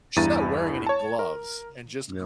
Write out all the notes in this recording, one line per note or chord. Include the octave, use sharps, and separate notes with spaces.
E2 G2 E4 A#5 A6 D#7
C#5 A5
A#4